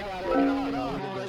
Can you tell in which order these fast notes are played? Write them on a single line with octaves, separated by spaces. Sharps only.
F4 C5 A#4 C#4 F5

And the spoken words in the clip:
got it. Take it off. That would've